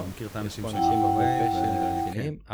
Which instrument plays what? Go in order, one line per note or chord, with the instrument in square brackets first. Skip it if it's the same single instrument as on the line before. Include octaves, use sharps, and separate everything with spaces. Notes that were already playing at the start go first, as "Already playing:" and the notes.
[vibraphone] E4 F#5 G5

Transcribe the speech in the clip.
אני מכיר את האנשים יש פה אנשים שמאחורי, הרבה פשן ורציניים, כן.